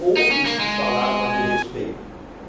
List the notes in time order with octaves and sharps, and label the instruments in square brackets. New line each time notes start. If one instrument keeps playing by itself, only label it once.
[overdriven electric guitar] D#4
C#4
A#3
G#3
[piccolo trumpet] G#5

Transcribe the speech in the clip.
outros te falaram a meu respeito?